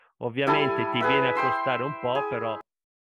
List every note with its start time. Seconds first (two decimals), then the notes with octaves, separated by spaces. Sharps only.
0.47 G3 E4 A4 G#5
1.01 G#4 B4 E5
1.35 C5 G5 C6 E6
2.15 G#4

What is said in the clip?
Ovviamente ti viene a costare un po', però